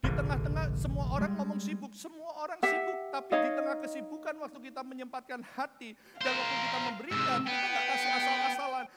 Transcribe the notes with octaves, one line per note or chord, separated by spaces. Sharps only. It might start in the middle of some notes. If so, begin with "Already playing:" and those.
F1 A#1 D3
G3 G#3
G4 E5 F#5
D#4 C#5 D#5 F5
A#4 C5 F5
G#2 C3 E6
B3 G5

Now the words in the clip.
Di tengah-tengah semua orang ngomong sibuk. Semua orang sibuk. Tapi di tengah kesibukan waktu kita menyempatkan hati. Dan waktu kita memberikan, kita nggak kasih asal-asalan.